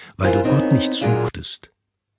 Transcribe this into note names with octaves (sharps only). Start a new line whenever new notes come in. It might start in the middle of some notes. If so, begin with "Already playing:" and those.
E3 F4 A#4 C5
B3 C4 D#4 C#5
A#2 F#3 G#3 D4 F4